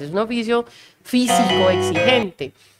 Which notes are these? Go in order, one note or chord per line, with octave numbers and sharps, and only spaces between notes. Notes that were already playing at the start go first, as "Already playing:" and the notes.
F#3 B3 C4 F5
G2 E3 F#4 B5
A1 C#3 C5 G#5